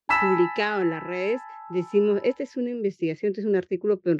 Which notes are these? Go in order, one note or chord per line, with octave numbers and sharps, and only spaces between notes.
G#5 A5 B5 E6 B6 E7